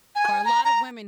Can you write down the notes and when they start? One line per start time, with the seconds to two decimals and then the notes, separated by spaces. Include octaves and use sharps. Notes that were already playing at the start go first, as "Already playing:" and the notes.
0.15 G#5
0.45 A#5
0.65 A#5